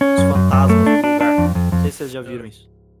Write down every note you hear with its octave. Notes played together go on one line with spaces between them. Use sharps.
C#4
F#2
F#2
F#2
A3
D4
D4
D4
F2
F2
F2